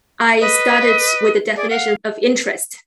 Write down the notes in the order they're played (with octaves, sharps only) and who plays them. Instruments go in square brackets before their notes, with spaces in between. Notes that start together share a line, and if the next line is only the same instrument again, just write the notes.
[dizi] B4 [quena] D#5
[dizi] G#4 [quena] D5
[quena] F5 [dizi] F#5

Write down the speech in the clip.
I started with the definition of interest.